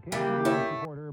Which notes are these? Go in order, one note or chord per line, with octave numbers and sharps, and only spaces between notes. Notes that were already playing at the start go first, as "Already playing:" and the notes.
C#3 E3 G3 A#3 G4
A3 E4 C#5